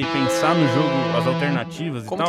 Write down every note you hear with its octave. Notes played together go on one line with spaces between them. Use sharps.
E3
C5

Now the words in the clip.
E pensar no jogo, as alternativas Como e tal.